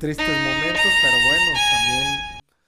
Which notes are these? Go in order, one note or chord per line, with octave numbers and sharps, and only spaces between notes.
D#4
A#5
G#5